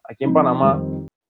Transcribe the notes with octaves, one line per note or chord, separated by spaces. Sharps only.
C3 F3 C4 D#4
F2 D#3 G3 C4 G4